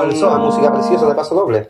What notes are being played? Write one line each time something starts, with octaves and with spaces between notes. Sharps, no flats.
G#3 A#3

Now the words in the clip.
una Sol. música preciosa de paso doble.